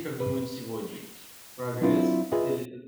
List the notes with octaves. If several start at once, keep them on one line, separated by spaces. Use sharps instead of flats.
B4
F#3 C4 D4 E4 F4
F4 G#4 B4 D#5 E5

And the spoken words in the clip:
как думают сегодня. Прогресс– это